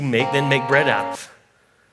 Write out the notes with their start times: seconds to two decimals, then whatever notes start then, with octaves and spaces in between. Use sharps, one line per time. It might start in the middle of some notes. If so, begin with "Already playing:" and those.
0.20 A#3 C4
0.72 C#4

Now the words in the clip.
make then make bread out of.